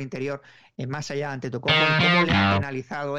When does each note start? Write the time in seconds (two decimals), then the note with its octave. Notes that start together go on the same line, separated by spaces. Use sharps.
1.69 D#3
2.00 F3
2.30 E2 G2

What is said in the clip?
interior eh, más allá ante Tocompo, y cómo le ha penalizado